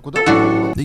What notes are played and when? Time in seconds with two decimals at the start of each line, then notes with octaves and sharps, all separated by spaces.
0.16 A4
0.26 A1 A2 F#3 D4 F#4